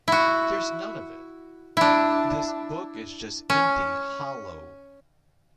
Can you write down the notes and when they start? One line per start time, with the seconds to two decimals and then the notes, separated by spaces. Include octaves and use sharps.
0.08 E4 F#4
1.77 D4 E4
3.50 C#4